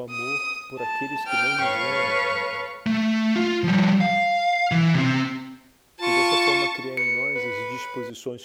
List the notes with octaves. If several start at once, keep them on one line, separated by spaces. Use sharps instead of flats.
D#6
A5
G5 D6 F6
A4 B4 C#5 F5 C#6
A3
F4
F3 G3
F5
E3
C3 C4
F4 A5 C#6
B4 C#7
B4